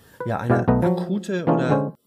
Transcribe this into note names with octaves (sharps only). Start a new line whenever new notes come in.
B4
B2 G#3 E4 D5 F5 F#5
B1 A3 B3 D#4 B4 A#5
F3 F#3
E3 A3 A#3 C#4 D#4 F4
D3 G#3 C#4 C5